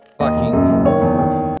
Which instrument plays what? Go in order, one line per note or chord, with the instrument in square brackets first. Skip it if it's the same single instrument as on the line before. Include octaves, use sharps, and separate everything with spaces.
[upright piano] D#2 D#5
E1
F#2
F#1
D#3 C#5
E2
D#3